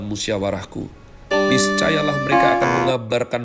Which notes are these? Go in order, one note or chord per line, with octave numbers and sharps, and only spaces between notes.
G3 D4 D5
C#4 F4
E2 A#2